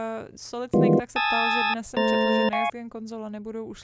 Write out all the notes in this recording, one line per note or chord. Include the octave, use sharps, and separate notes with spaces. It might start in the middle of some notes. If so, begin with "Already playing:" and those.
D#3 E3 G3 G#3 B3 F4
G#5 A5 D#6 E6 G#6 A6
A3 C5 A#5 F6 A6
F5 G#5 C#6